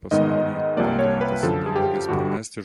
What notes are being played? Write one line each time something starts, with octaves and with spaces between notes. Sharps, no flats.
G#2 D#3 G#3 B3 D#5
C2 C3 F3 A#3 D5
C#5
B4
F#2 D3 F3 A4
G#4
G4
G1 G2 D3 G3 F#4